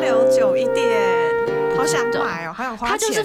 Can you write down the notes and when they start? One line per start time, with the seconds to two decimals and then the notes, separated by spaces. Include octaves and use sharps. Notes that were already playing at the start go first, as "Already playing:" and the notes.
Already playing: C3 G3 D4
0.64 A#4
1.46 D3 G3 A#3 A#4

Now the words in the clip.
留久一点？好想道买哦，好想花它就是。